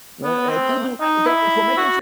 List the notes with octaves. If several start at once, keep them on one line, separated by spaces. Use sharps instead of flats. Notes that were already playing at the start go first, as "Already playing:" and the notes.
B3
C4
D#4
E4
F#4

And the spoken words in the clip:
Né? É tudo. Então, pessoas, como é que a gente.